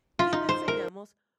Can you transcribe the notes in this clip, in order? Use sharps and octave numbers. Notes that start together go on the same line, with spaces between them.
F4
D#4
C5
A#4